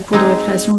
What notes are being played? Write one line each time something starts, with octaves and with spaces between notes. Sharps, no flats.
G#3 C4 D#4 G#4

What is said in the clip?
cour de récréation.